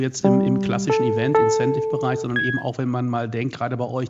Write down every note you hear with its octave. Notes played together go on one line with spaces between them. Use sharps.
G3
A4
A4
G#6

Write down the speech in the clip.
jetzt im, im klassischen Event-Incentive-Bereich, sondern eben auch, wenn man mal denkt, gerade bei euch